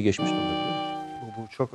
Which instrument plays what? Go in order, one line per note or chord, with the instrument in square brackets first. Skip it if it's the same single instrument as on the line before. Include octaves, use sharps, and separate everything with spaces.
[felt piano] D#3 F#3 [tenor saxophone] D5 [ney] G5